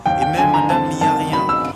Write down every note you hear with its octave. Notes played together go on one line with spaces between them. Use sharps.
D#2 G5
G5
D3 G#5
A#5
C4 A5
D#3 A5
F#3 B5
E6